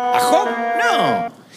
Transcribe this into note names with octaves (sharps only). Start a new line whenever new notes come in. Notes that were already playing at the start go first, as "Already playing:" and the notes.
Already playing: B3
A#3